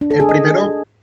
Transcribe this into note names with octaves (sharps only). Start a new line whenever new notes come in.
D4
A4
G#4
D#5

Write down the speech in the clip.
El primero,